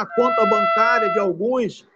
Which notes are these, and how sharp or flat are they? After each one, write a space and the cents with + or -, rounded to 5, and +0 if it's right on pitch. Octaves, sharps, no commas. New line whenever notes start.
E5 +25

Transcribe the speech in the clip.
a conta bancária de alguns,